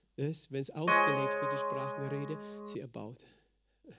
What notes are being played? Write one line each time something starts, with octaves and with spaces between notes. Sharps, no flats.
G#3 C#5 D#5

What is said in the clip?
es, wenn es ausgelegt wird, die Sprachenrede? Sie erbaut.